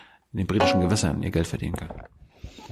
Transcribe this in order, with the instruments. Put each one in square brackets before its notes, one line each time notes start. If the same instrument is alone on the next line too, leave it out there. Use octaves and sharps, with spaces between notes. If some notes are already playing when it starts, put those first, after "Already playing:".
[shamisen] B3 C#4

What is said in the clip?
in den britischen Gewässern ihr Geld verdienen können?